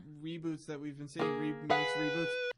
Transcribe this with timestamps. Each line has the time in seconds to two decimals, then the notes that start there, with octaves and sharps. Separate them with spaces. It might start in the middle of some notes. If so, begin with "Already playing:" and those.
1.19 A#3 G#4
1.70 G#4 B4 F5 F#5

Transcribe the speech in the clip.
'80s reboots that we've been seeing, remakes, reboots,